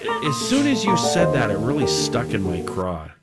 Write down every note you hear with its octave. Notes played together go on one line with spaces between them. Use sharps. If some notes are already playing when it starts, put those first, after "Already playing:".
A3 A#5 D6
A#2 C6 D#6
A3
A#2
A3
A#2 A#5 D6
A3 D5 F#5
D#2 C5 D#5
D3 A3
D#2
D3 A3
D#2 G4 A#4
D3 A3
D#2
D3 A3
G2 F#4 A4
F#3 A#3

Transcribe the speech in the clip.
as soon as you said that, it really stuck in my craw.